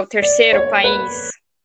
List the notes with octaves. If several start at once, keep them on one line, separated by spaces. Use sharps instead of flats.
D5
C#5
B4